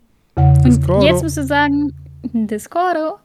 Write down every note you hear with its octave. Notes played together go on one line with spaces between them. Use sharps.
E2 C#3 F#5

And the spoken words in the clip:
Und Discordo. jetzt müsst ihr sagen, Discordo.